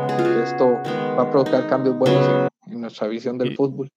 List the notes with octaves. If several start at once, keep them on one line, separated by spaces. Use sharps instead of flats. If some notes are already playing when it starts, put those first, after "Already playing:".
Already playing: C#3 G#3 B3
G#4
F4
F#4
D#3 G#3 B3
D#4
C#3 F#3 B3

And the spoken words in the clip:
y que esto va a provocar cambios buenos en, en nuestra visión del fútbol.